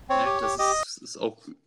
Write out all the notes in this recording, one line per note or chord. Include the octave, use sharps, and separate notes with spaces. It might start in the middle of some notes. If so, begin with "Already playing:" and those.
C4 C#5
G4
G4
G4 D#5